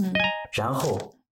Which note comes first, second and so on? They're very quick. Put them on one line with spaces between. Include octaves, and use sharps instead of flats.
D#5 G#5 A#5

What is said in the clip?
嗯，然后